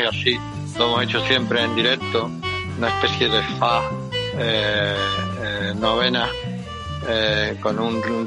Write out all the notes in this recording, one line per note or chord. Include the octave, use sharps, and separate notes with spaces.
G2 D3
A1 D4
G2 D3
A1 E4
A2 F#3 A3
A1 C4
A2 F#3 A3
G2 D4
E3 B3
G2 F#4
E3 B3
F#1 F#4
F#2 D3
F#1 G4
F#2 D3
D2 G4
C3 G3 C4
D2 C5
C3 G3 C4
A1 B4
G2 D3
A1 B4
G2 D3
G1 D5
G2 F#3
G1
G2 F#3
B1 C5
B2 F#3
B1 B4
B2 F#3
E1 D5
E2 D3
E1
E2 D3
G2
D3 F#3 B3
G2 C5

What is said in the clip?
y así lo hemos hecho siempre en directo, una especie de fa eh, eh, novena eh, con un